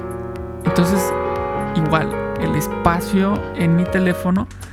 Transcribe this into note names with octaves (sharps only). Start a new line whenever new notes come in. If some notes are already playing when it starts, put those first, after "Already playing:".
Already playing: A#2 F#3
E2 B2 F#3 A#4 C#5
G#4 B4
G#4
C#2 C#3 G#3 G#4
A#4
A#4 C#5
G#2 F#3 G#4 B4
A#4
A#4
F#2 D#3 F#3 A#4
A#4 C#5
D#5
A#4 C#5
D#5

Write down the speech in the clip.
Entonces, igual, el espacio en mi teléfono